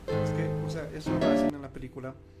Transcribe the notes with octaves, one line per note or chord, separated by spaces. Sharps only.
G#2 D#3 E3 A4 C5
D2 G#2 E3 C4 D#4
G3 A#3 D4 F4 C#5 E5